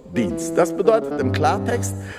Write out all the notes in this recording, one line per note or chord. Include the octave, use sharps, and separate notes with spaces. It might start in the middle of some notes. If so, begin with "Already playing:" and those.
F3
E3
D#3
D3
C#3
D3
G2 C3
G2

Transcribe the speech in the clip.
Dienst. Das bedeutet im Klartext,